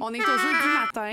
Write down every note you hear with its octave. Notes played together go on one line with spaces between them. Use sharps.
A4
G4 E6
F#4
E4 D7
C#4
D4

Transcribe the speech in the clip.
On est au jeudi matin.